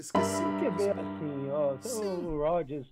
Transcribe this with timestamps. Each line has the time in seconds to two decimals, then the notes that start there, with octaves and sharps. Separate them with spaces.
0.15 G2 D4 A#4 E5 B5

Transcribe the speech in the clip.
esqueceu o Porque começo ver dele. assim, ó, Sim. o Rodgers,